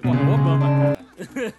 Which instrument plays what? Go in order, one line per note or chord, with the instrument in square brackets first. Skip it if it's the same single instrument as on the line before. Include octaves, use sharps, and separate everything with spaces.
[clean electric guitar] B2
[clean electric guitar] C#3 [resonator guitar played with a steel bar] G#3
[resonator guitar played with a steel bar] G#3
D4